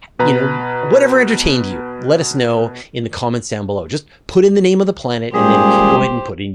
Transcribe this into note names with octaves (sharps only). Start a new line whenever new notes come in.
B2 B4 A#5
A#2 G3 G#3 C#4 G4 G#4 C5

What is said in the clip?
you know, whatever entertained you, let us know in the comments down below. Just put in the name of the planet and then go ahead and put in